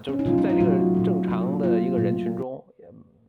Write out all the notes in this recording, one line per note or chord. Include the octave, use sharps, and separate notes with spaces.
C#4
D#4
C3 F#3 A3 F4
D#4
F4
A#2 F#3 A3 F#4
A#2 F#3 A3
C3 F#3 A#3
C3 F#3 A3 F4
A#2 F#3 A3